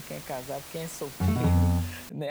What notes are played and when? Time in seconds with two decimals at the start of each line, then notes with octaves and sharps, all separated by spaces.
1.20 F#2
1.28 A3
1.36 B2
1.43 F2